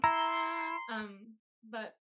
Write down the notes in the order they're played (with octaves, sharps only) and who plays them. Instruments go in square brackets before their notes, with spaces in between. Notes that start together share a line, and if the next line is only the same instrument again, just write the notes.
[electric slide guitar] E4 [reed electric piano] A#5 [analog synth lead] C6